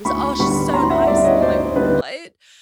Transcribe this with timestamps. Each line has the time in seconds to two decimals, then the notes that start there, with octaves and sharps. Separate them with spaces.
0.05 D2 B5 C#6
0.39 D3 G3 B3 B5 C#6
0.74 D2 A#5 C6
0.90 E5 F#5
1.07 D3 G3 B3 D5 E5
1.24 C#5 D#5
1.41 D2 C5 D5
1.76 D3 G3 B3 B4